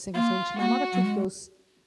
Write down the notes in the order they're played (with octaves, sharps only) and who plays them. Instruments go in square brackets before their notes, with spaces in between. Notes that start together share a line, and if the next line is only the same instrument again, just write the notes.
[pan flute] A#3 [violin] F4
[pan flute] A#3 [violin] F#4
[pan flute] F#3
G#3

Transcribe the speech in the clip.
singer. So my mother took those